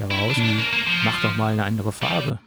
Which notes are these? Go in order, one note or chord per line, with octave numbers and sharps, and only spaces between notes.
E4
D4
D4
A#3
A#3
F3
G3